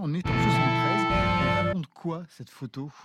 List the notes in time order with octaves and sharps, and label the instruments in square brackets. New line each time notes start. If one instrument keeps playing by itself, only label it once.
[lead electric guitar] D2 E3 [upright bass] B2 F3 [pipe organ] A4
[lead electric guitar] E4 [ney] G5
[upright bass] A#1 G2 [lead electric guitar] F3 [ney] D5